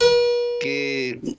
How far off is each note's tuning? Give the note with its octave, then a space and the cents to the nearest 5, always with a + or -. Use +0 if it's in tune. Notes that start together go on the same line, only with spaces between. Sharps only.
B4 -45